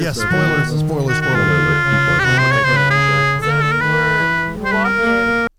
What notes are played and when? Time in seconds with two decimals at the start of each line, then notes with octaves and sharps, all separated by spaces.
0.19 F4
0.30 D#3 F#4
0.69 D#3
1.08 D#3 F#4
1.21 F#4
1.34 F4
1.47 D3
1.86 C#3
2.19 G4
2.25 C3 F#4
2.38 C5
2.51 C#5
2.64 C#3 C5
2.77 B4
2.90 G#4
3.42 D3 A4
3.52 A#4
3.61 A4
3.71 A#4
3.81 D#3 B4
4.19 E3
4.59 G3
4.65 C5
4.72 B4
4.84 A#4
4.98 A#3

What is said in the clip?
Yeah, so if spoilers, anyone- spoilers, Spoiler alert. People at home. Okay, go ahead. I'm sorry. So you were you walk in